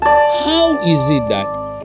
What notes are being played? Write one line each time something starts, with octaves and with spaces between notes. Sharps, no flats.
D5 A5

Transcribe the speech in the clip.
how is it that